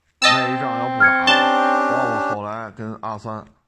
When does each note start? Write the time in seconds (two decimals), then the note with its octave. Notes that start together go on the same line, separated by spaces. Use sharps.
0.22 C4 D#5 A5 E6
1.00 F6 G#6 C#7
1.27 C#4 D4 G4 A5 G7